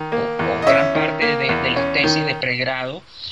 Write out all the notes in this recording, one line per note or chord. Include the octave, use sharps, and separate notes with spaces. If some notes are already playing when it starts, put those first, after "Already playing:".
Already playing: D#3
A#3
E2
D#5
C#4 E5
D#3
A#3
E2
C#4
D#3